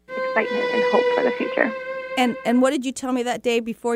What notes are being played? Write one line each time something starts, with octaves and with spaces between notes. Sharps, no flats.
C5
B4
B4
C5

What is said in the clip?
excitement and hope for the future. And and what did you tell me that day before?